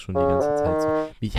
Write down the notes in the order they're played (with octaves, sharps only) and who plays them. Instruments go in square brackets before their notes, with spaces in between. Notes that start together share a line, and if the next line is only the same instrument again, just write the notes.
[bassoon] C#3
D3
D#3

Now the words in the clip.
schon die ganze Zeit zu. Ich